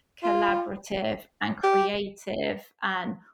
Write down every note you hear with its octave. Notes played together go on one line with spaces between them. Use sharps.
F4
G4